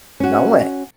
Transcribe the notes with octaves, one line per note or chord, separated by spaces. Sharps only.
C#4 F#4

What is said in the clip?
não é.